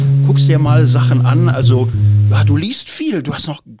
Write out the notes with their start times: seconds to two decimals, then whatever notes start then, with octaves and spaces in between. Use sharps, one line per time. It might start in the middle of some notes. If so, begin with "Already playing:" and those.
Already playing: C#3
0.66 B2
1.63 A#2
1.93 G#2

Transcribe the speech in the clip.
guckst dir mal Sachen an, also ja, du liest viel, du hast noch